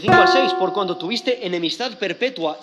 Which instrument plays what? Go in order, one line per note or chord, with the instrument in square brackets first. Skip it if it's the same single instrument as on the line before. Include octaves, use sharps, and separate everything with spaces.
[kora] F4 F#4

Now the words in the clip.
5 al 6, por cuando tuviste enemistad perpetua